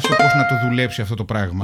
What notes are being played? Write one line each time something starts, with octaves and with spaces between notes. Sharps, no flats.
C5
D#5
F5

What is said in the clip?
στο πώς να το δουλέψει αυτό το πράγμα.